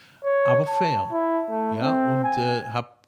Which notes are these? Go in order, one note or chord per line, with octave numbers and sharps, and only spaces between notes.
C#5
A5
E4
A3
C4
G#5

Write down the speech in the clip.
aber fair. Ja, und äh, habe